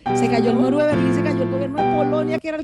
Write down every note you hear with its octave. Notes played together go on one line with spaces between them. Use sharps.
B2 G3 G5
A2 F3
B2 G3 G5